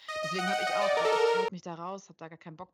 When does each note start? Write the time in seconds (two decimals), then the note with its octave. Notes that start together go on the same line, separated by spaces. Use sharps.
0.08 D#5
0.23 D#5
0.39 F#5
0.47 G5
0.53 F#5
0.67 D#5
0.82 D5
0.97 A#4
1.05 A4
1.12 A#4
1.26 A#4